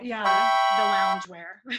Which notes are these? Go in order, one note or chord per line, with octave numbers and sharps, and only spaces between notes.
E5 G5 B5 C#6